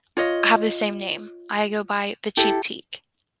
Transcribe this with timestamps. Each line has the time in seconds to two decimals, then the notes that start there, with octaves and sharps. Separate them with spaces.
0.17 F4 C#5 D#5
2.37 E4 G4 A4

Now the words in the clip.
have the same name. I go by the Cheap Teak.